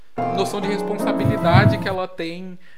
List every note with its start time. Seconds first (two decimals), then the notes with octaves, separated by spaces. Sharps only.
0.18 B2 D#3 E3 B3 C4 G4 A4 F5
0.62 F#3 D4 G#4 D5 A5
0.99 A3 C4 C#4 D#4 E4
1.37 F3 C5 E5 A5